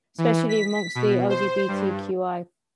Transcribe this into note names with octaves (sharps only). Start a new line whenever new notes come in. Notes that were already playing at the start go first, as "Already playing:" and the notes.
E3
B6
B2
C5
G2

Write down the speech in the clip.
especially amongst the LGBTQI